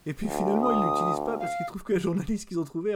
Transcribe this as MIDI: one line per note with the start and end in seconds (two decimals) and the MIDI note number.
0.22 1.54 38
0.63 1.13 87
1.39 1.66 77